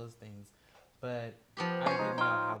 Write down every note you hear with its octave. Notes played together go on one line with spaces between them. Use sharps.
F3 B3 G4
C#4 C5 C#5
G#3 D#4
D#4 F4 G5